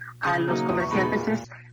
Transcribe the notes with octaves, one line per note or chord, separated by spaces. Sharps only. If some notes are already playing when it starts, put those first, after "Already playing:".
C#3 D#6
F#3 A#3 D#4
E2 D#6
C#6
B2 G#3 D#4 B5
B5
A#2